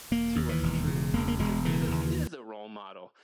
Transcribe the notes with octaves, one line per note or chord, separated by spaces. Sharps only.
E1 A#3
D#2
E3
E1
C#3
E1 A#3
A#3
E1 G#3
C#3 E3
D#2